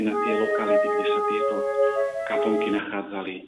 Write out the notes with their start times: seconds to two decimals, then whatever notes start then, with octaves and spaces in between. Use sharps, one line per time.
0.09 G#4
0.28 D#5
0.47 G#4
0.66 D#5
0.84 G#4
1.03 G#4
1.22 G#4
1.40 C#5
1.58 G#4
1.77 C#5
1.95 E5
2.15 E5
2.33 G#4
2.52 E5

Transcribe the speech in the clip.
na tie lokality, kde sa tieto kaponky nachádzali